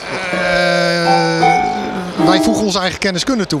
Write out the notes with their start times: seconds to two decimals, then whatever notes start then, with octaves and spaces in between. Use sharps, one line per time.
0.33 C#5 D#5
1.05 C#5 G5 A5
1.40 G#4 A4 F#5 G5
2.18 D#4 E4 G4 G#4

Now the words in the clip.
Eh, wij voegen onze eigen kenniskunde toe.